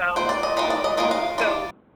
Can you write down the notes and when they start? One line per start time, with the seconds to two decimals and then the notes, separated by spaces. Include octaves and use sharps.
0.16 D#3 A#3 F4 C5
0.29 D5
0.43 D#5
0.57 D#3 A#3 F4 D#5
0.70 D5
0.84 D#5
0.97 D#3 A#3 F4 D#5
1.11 F5
1.38 D#3 A#3 F4 D5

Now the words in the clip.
So, so